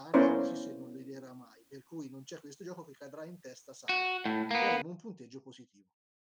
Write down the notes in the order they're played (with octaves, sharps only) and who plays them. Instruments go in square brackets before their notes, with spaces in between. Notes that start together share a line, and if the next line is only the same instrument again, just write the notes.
[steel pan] A#3 B3 C#4 E4 C5 D5
[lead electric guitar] F#4
A2
A#3 B3